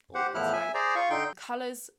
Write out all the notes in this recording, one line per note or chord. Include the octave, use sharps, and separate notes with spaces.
G4 C5 F#5
E2 A2 F3 E4 F6 F#6
E5 G#5
G#4 C5 D5 A#5
F4 F5 C#6
D3 D#4 G5 C6 G6